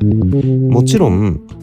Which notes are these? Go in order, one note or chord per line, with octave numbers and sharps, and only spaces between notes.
G#2
A2
F#2
C#3
C3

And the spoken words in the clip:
もちろん